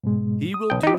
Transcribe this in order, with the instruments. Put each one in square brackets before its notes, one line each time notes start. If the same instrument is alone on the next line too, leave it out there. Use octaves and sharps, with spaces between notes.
[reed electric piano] G#2 B2 G#3
D#6
[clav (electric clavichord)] B1 G5
D#4 G4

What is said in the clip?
He will do